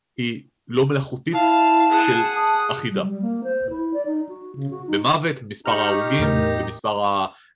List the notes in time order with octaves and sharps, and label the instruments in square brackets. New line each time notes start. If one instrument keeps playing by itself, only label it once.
[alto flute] E4 [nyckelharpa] F5 [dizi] A5
[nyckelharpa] G#4 F#5
[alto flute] A5 [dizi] D#6
[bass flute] G3
G3
A#3
C5
E4
D5
D#4
F#4
C#3
F#4
D#4
[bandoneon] D#4 G4 A#5 [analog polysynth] C#6 F6
[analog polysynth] E2 A2 A#4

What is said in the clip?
היא לא מלאכותית של אחידה. במוות, במספר ההרוגים, במספר